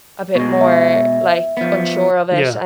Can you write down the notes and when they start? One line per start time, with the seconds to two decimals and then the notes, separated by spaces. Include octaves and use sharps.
0.35 B2 G#3
0.61 E5
1.57 F3 B3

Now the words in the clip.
a bit more like unsure of it, Yeah.